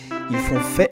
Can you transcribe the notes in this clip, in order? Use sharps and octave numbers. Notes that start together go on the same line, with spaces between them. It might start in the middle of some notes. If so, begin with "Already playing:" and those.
Already playing: C3
E4
C4
D4